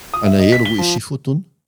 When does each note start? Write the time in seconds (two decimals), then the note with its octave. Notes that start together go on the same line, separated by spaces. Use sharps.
0.14 D#6
0.26 E5
0.39 D#5
0.52 B6
0.65 G7
0.78 F3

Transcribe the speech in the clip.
en een hele goede Schifo toen.